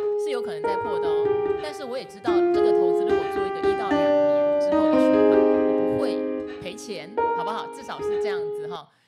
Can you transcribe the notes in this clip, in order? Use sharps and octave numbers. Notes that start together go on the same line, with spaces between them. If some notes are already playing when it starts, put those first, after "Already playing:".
Already playing: G#4
A#4
G#4
G#4
G4
G4
F4
G#4
G4
G4
G4
D4
D#4
C4
G#4
G4
G#4
A#4
G#4